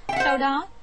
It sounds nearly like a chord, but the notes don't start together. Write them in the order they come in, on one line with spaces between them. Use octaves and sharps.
G5 E5 F#5 C5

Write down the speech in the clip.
Sau đó,